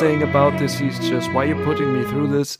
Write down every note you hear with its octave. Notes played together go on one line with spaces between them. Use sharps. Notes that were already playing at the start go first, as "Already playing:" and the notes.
Already playing: E4
F#2 C#3 F#3
B2 F#3
E4
F#2 F#3
G#4
G#2 G#3